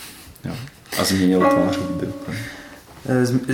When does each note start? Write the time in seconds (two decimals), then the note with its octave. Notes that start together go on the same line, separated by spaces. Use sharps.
1.40 C#4 D4 C#5 G#5